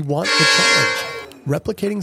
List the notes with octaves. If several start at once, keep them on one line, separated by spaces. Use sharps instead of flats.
D4 G#4 A#4 C5 C#5